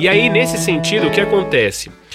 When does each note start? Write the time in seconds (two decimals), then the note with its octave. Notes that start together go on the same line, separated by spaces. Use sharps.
0.12 E3
0.56 E3
0.96 G#3 C#4 A4